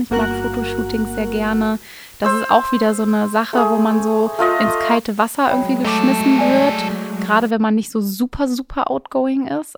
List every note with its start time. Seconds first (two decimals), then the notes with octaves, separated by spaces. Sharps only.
0.10 G1 A#3 F#4 A#4 F#6
2.24 C5 E6
3.53 A3 G#4
4.39 A3 F4 D#5
5.49 F#3 G#3 C#5 G5 B5
5.85 A3 D#4 A4 D6
6.39 D5 G#5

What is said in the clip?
Ich mag Fotoshootings sehr gerne. Das ist auch wieder so eine Sache, wo man so ins kalte Wasser irgendwie geschmissen wird. Gerade wenn man nicht so super, super outgoing ist.